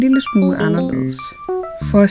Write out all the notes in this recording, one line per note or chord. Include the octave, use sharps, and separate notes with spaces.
F6
D6
C#4
G#3
C4
C3
D6
F#4
E5
D2